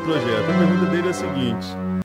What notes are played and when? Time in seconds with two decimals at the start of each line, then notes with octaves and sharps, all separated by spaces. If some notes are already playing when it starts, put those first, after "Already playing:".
Already playing: G2 E3 C5
0.14 B4 D5
0.48 G2 F#3 C5 E5
1.16 F#2 F#3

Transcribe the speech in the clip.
o projeto. A pergunta dele é a seguinte: